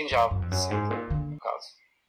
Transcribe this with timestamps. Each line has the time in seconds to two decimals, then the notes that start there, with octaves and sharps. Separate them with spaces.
0.11 F#2
0.31 F#2
0.42 F2
0.51 F#2
0.71 G#2
0.91 A#2
1.10 D3